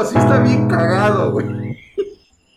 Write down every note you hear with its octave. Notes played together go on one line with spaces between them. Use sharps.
G#2 B2 E5 G#5